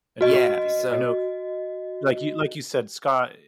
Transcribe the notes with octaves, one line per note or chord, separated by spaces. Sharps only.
F#4 D#5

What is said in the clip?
At Yeah, so- I know, like you, like you said, ska.